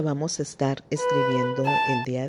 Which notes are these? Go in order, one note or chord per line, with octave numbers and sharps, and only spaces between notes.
B4
A5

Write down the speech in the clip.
vamos a estar escribiendo el día